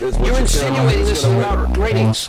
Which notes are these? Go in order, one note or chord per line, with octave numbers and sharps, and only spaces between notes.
D#1
C3
B1
A#2
B1
A2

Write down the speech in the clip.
You're you care about. insinuating this is win? about ratings.